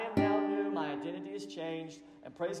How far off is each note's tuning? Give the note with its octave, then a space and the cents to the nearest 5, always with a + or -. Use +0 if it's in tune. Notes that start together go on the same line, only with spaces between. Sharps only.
D4 +0 G4 +0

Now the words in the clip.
am now new, my identity has changed, and praise